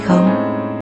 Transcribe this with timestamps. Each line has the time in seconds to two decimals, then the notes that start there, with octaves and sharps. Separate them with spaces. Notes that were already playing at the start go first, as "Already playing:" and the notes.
Already playing: A2 G#3 C#4
0.10 C4 D#4
0.26 A2 G#3 C#4